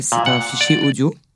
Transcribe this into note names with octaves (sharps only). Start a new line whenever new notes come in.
A#2
F#5
D5